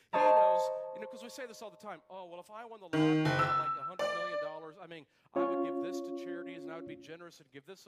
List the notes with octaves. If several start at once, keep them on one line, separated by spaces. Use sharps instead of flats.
C5 C#5 D#5 A5 A#5
D#3
F#1
E6
D5
C#4 F4 C#5